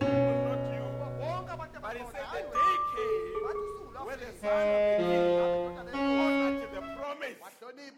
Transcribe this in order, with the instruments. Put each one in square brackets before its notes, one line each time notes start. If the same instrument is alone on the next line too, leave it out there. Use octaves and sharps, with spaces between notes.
[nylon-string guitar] B2 [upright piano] C#4
[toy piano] G5
D5
D6
A4
G#4
G4
[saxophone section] G#3
F3
C#4
E5